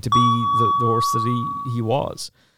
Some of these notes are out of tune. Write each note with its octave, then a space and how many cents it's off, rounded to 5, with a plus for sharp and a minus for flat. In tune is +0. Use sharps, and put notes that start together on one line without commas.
C#6 +35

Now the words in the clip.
to be the, the horse that he he was.